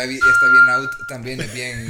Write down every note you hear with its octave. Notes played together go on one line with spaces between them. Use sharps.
F6